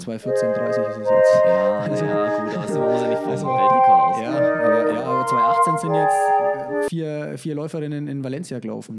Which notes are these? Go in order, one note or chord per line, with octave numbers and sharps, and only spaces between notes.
G#4 C5 D#5
C5 D#5 A#5
D#4 G#4 D#5
D4 G4 A#4 D#5
C5 G5 C6
D#4 A#4 D5
A#4 F5 C6
G#4 D5 G5 A#5
D4 G#4 D5